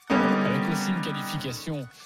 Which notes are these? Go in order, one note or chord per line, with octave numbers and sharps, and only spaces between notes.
D3 G3 A#3 B3 C#4 D#4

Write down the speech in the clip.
Avec aussi une qualification